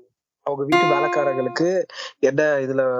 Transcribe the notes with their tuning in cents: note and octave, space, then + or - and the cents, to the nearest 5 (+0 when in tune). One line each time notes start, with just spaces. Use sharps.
F4 +15